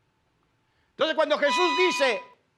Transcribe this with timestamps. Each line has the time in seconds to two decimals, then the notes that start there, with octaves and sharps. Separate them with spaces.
1.46 B5 D#6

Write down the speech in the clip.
Entonces cuando Jesús dice,